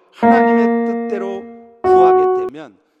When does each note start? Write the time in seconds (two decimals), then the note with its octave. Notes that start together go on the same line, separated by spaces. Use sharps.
0.23 A#3
1.84 F#4